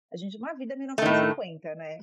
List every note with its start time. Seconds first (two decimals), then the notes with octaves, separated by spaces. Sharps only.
0.98 A3
1.02 D#3
1.06 A2